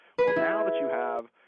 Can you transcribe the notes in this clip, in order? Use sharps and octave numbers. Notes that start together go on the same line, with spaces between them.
B4
G#4
E4